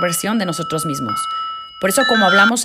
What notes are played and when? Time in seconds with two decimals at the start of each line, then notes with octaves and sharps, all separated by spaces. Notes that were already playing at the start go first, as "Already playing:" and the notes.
Already playing: E6
1.09 E6
2.01 A6
2.15 G6
2.28 F6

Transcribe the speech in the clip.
versión de nosotros mismos. Por eso, como hablamos